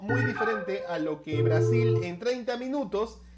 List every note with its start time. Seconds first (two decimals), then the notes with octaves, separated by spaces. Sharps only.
0.09 A#2 C#4 G#4 A5 F#6 A#6
0.35 F#5 G#5 A5 D6 D#6 G6
0.52 C5
1.32 A#2 F4 A4